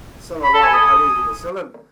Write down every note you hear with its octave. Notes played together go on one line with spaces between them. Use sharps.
B5
A4
G#5
D#6